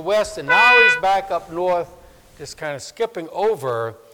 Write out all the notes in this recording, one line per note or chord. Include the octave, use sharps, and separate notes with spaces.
B4